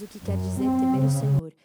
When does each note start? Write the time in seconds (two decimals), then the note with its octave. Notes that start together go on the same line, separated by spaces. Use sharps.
0.22 F#2
0.58 C4
0.97 C#3